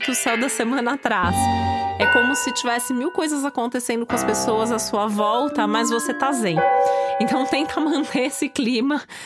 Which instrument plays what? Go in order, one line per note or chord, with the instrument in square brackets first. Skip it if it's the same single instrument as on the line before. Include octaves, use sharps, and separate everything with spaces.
[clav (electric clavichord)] G4 B4 D5 E5 F5 G5
A#3 G#4 A4 C5
[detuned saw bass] F#2 [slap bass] A#3 [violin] G4 A#5
[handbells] B4 A#5
[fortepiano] C2
[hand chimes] D5
E6
D4
C6
G#6
F4
F5
[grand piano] B4 C#5 G5